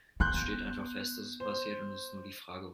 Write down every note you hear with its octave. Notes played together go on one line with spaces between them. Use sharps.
B3 C6 F#6 G6
C5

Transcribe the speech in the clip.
es steht einfach fest, dass es passiert und es ist nur die Frage,